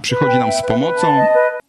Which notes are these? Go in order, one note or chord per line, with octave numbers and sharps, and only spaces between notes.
B4
G5
E5
B4
B4
A5
D#5
B4